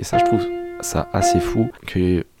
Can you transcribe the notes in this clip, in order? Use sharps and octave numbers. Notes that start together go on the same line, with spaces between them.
F4 F5
F4 F5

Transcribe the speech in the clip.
Et ça je trouve ça assez fou que